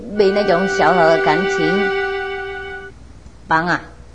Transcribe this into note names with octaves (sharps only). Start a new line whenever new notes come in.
G4 F#5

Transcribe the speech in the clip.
被那种小小的感情绑啊、